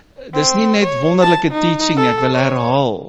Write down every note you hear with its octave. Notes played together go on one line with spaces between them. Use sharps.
C4
C#5
A5
D#4
A4
C#5